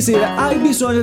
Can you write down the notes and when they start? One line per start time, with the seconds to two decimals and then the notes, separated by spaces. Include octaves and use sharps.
0.14 F#2 F#3 C#5
0.26 C#5
0.39 G#4
0.50 F#3 D#4
0.61 D#4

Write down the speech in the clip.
sera, hai bisogno